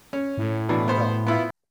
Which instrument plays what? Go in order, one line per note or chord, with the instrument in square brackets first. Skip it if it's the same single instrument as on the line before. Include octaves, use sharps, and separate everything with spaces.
[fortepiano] C#4
[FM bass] A2
[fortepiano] B2 E3 D4
B3 C5
B3 E4 F4